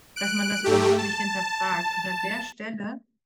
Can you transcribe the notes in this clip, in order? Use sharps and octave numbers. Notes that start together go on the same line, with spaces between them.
F#6 D7
G#2 A3 G4
A5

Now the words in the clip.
dass man das überhaupt nicht hinterfragt. Und an der Stelle